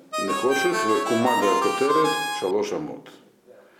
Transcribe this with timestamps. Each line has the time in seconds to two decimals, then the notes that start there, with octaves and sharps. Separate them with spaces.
0.13 D#5
0.29 C#5
0.49 G5
0.71 A3
0.88 C#5
1.05 E4
1.25 A#5
1.42 F4
1.61 G4
1.88 C5
2.04 G#5